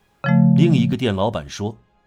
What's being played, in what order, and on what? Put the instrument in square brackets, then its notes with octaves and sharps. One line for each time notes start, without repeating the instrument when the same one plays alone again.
[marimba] C#3 F3 A3